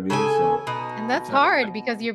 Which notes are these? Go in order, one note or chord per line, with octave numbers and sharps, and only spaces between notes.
C#3 A4 B4 G#5
B2 D#4